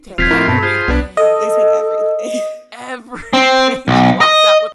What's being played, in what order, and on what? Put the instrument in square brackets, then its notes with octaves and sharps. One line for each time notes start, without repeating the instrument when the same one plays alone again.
[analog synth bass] E1 [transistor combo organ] F3 C4 F4 [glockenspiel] G#6 B6 F7
[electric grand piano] A2 A#4 [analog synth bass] E4
[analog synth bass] G2 [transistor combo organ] B2 C4 [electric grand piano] A5 B5
[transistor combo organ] F4 G#4 C5
[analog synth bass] C2 [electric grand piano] B3 D4
[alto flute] A4 [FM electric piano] D#5
[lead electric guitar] C4
B1
D#5